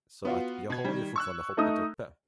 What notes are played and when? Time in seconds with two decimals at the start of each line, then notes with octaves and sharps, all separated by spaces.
0.25 B3 F4 F#4
0.70 B2 G#6
0.84 D#3 G3
1.16 C#6 E6 F#6
1.57 A3 D#4 D#6